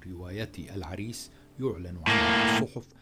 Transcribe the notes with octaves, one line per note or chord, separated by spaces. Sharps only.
A2 A#3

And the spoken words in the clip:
روايتي العريس يعلن عنها في الصحف